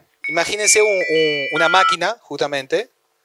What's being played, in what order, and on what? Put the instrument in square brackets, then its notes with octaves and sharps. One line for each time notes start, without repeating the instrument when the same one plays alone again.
[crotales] C#7
D7
B6
F#7
F6
E6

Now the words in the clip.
imagínense una máquina, justamente,